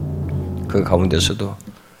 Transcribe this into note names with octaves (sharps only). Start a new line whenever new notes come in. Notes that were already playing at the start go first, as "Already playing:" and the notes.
Already playing: F2 D3
C#3
F2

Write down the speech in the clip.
그 가운데서도